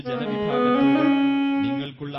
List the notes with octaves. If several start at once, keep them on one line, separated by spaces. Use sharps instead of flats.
B3
A#3
G#3
B3
C#4
D#4
C#4